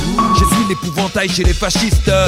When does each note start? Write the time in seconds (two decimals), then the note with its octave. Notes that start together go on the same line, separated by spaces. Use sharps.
0.18 C#6